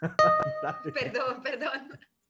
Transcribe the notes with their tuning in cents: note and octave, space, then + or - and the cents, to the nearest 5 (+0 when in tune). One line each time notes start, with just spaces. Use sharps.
D#5 -10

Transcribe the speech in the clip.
perdón, perdón.